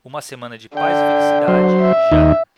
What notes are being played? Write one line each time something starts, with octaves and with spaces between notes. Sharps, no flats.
D3 G5
F#3 C5
E5
D#2 D#4